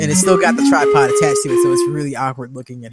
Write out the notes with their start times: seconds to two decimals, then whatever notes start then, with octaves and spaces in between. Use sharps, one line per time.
0.11 F#3
0.24 G4
0.45 A#3
0.57 C#4
0.79 G#4
1.07 G#4
1.49 F4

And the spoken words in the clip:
and it's still got the tripod attached to it, so it's really awkward looking at